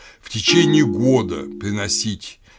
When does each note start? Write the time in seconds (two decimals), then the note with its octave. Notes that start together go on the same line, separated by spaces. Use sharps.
0.48 G#3 D4 F4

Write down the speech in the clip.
в течение года приносить